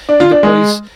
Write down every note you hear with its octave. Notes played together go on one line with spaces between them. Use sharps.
D4
F4
D4
G#3